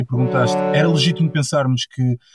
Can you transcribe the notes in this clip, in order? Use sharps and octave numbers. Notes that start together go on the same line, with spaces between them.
D3 F#3